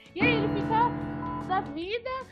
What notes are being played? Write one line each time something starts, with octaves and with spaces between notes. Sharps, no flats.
F1 D3 E3